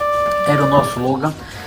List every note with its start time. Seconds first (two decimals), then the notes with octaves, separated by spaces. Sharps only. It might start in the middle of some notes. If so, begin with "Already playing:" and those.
Already playing: D5